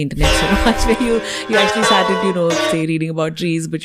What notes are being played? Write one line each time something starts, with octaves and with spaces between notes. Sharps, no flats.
G#2 G3 C4
G#3 C4
A3 B4
A2 D#4